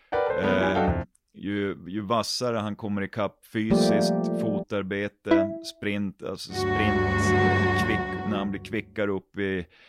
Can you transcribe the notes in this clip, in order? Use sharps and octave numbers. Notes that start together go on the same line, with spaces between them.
A#4 B4 D5 F#5 G5
A4 B4 C5
C3 F3 A3 B3
D4 E4 G4 G#5
D4 F#4 A4 D#5 F5 G5
C2 F2
F3 G3 A3 A#3 G4 D5
E4
D2 G2 F#3 F#4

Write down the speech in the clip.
Eh, ju, ju vassare han kommer ikapp fysiskt, fotarbete, sprint, alltså sprint, eh, kvick, när han blir kvickare upp i,